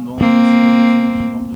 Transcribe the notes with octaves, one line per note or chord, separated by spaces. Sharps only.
A#3 C4